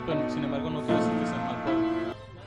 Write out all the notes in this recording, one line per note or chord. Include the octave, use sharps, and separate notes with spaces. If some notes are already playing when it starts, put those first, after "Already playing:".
Already playing: B2 A3
D#4
A#2 F3 A3 D#4
E4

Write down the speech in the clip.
pero sin embargo no quiero decir que sea un mal juego.